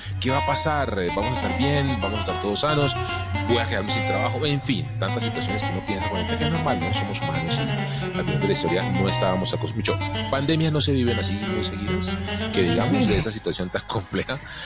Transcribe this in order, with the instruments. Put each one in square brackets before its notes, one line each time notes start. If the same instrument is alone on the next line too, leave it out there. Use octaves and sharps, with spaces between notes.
[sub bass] G2
F#2
[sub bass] F2 [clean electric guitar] D#4
[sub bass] F2 [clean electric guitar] D4
[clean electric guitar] D#4
C#4
B3
C4
C#4
C#4
C#4
F4
E4
F#4
[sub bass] B2 [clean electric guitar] F4
[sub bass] F#2 [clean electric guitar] F4
[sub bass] F2
[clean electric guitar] F#4
[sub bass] F#2 [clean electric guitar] F4
[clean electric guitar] D4
C#4
[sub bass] G#2 [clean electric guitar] C4
[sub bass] B2
A#2
A2
[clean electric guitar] B3
A#3
B3
[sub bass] G2
[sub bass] G#2 [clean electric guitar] C4
[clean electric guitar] C#4
[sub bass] F2 [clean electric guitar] D4
[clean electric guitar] D#4
A3
A#3
A#3
B3
[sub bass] F#2 [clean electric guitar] B3
[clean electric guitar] C4
[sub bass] G#2
[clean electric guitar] C#4
[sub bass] A#2
[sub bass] B2 [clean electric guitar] C#4
[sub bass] C3 [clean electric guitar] C4
[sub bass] C#3 [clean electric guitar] A#3
[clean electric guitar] A3
G#3
G3
F#3
F#3
[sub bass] C3
[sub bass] C#3 [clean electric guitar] G#3
[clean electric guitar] D4
D4
[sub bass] B2 [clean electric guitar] C4
[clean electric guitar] B3
C4
D#4
[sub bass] B2
A#2
A2
G#2
[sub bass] G2 [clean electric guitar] E4
[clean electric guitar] D4
A3
[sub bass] F#2
[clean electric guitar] G3
G3
[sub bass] F2 [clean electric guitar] F#3
[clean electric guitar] F#3
G3
[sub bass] F#2
[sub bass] F2 [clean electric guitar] G#3
[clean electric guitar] A3
[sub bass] F#2
[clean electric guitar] A#3
[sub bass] A#2
[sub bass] A2 [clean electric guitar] A#3
[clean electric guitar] B3
C4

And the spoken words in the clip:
qué va a pasar, eh, vamos a estar bien, vamos a estar todos sanos, voy a quedarme sin trabajo, en fin, tantas situaciones que uno piensa, Juanita, que es normal, ¿no? Somos humanos y al final de la historia no estábamos acostumbrados. Pandemias no se viven así muy seguidas, que digamos, Sí. de esa situación tan compleja,